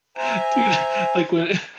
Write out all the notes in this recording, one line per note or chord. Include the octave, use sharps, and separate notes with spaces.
C5 E5 G#5 A#5